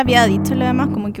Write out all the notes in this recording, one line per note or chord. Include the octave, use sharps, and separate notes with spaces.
G2 D#3